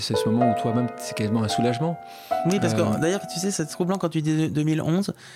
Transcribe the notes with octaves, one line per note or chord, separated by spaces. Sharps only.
A4 B4
D#5 F5
F5 G5
E5 F#5